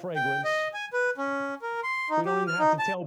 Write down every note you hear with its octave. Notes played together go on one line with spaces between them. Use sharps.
G5
D#5
G#5
B4
C#4
A#4
C6
D#4
G4
F6
D#4
A5